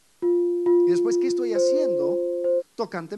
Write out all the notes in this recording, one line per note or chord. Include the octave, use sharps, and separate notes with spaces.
F4
F4
F4
C5
F4
C5